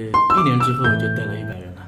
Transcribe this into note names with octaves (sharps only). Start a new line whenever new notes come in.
C6
E6
D6
E6
A2 E3 G6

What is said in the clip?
一年之后就带了一百人了。